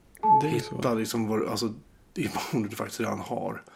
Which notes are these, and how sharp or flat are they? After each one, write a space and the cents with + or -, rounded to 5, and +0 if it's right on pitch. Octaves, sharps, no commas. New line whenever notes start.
A4 -40 A5 -20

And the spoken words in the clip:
det är ju så. hitta liksom vad, alltså, information du faktiskt redan har.